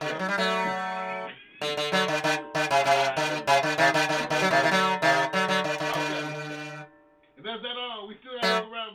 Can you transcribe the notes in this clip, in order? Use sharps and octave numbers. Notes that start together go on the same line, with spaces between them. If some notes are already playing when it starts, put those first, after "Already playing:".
D3
D#3
F#3
G3
F#3 A3
D3
D3
D3 F#3
D3
D3
D3
C3
C3
D3
C3
D3
C3 D#3
D3
D3
D3
F#3
C3 D#3
D#3
D3 F#3
C3 D#3
D3 F#3
D3 F#3
D3
D3
D3
F#3 A3